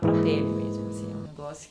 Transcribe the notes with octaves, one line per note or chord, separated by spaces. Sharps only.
G#2 E3 A#3 E4 G#4